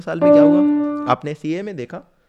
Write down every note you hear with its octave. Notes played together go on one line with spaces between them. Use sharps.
D4